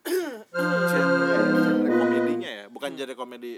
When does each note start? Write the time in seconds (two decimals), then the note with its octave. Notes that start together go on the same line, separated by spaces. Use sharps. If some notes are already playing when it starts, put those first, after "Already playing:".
0.54 F3 C5 F6
0.94 C#3
1.37 G#2 B3
1.88 A#2 B4 D#5